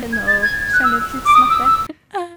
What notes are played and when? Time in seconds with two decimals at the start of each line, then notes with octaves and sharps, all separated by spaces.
0.13 G#6
0.27 A6
0.43 G#6
0.73 F#6
0.84 E6
1.26 D6
1.34 D#6
1.50 E6
1.65 E6